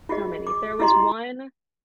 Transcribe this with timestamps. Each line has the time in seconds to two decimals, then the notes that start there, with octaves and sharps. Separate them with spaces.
0.09 F4 F#4 G#4 D#5
0.47 D6
0.79 E4 F4 G4 D#5 A#5 C6